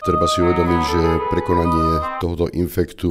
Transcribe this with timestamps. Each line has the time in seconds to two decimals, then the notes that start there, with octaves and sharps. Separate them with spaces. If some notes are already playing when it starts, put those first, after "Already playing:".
0.02 D#5
0.41 F#3
0.67 B3
0.88 A4
1.03 G#4
1.19 B4
1.48 B4
1.65 D#5
2.02 C4